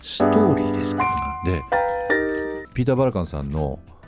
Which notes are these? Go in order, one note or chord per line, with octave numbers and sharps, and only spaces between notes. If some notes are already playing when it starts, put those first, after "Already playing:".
G2 B3 G#4 D5 E5
F#5 C6 D7
B4 F5 G5 A#5 A6
D#4 G4 A#4 A6 A#6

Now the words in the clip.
ストーリーですか？でピーター・バラカンさんの